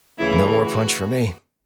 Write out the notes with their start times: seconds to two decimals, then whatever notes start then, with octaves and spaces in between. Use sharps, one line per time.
0.18 D2 C#3 E3 E4
0.64 F#4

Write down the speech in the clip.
No more punch for me.